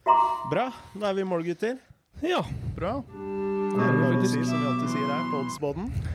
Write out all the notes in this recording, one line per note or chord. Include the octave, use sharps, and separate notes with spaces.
F#4 E5 A#5 C6 D6
G3 D4
B1 B2
E5 D6
E3 C6